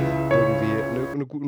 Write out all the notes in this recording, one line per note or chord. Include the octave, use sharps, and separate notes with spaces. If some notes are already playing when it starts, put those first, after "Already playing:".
Already playing: C#2 C#3 E3 E5
C#5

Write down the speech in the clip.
irgendwie eine, eine,